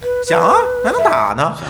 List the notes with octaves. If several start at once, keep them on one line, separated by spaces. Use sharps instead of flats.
B4
B4
E5